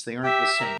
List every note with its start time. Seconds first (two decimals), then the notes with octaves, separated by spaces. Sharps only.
0.24 G4 E5 G5
0.60 A#4 A#5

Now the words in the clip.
They aren't the same.